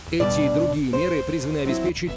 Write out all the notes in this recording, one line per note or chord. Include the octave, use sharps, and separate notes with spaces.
B2 G3 D4 D5
C5
F#3 C4 E4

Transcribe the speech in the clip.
Эти и другие меры призваны обеспечить